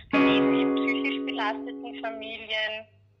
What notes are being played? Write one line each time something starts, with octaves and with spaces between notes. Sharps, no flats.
C#4 F#4 G#4 B4 D#5